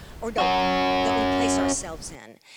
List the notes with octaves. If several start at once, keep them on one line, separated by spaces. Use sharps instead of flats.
C#4 F#4